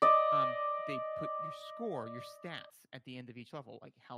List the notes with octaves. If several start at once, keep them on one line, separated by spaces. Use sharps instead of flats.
D5 D#5